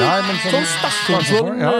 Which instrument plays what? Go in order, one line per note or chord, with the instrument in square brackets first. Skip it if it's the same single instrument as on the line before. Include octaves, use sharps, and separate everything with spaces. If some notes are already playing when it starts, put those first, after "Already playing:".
Already playing: [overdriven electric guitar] B3
G#3
A3
G#3
E3
F#3
G#3
A3
A3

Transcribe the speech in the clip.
Nei, men sånn sånn stasjonsvogn ja.